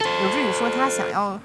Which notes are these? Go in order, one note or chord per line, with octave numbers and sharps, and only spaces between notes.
A4 C5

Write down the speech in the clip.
柳智宇说他想要。